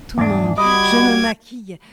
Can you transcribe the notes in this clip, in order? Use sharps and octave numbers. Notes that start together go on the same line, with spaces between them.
E2 G#2 D4
G3 F#4 D#5 B5 D6 G#6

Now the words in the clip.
tout le monde. Je me maquille,